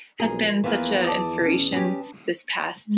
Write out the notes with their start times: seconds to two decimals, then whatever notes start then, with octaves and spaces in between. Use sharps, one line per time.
0.20 B1 F3 G#4 A#4 A#5
0.64 E2 E3 A#3 B3 F4
1.04 A5 D6 D#6
1.41 B2 C#4
1.73 C#4 D4 G4 B4